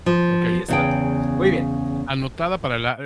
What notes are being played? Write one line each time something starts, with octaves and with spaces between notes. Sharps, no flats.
F3
E2 C#3 G5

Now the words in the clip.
Ok, Ahí está. Muy bien. anotada para la.